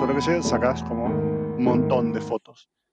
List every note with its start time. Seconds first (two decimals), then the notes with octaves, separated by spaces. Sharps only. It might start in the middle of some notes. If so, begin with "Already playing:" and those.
Already playing: E2 B2 A3 G#5 B5
0.44 E2 B2 A3
1.04 G#2 D#3 A3
1.65 G#2 D#3 A3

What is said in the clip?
o lo que sea, sacás como un montón de fotos.